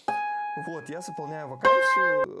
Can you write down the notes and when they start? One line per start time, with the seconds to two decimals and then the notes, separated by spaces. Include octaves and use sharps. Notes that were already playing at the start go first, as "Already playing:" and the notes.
0.08 G#5
1.65 C5